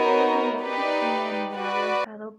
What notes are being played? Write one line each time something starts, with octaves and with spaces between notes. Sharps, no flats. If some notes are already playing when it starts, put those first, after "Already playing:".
Already playing: B3 D#4 F#4 A#4 C#5
D#4 G4 B4 D5
F#4 B4 D5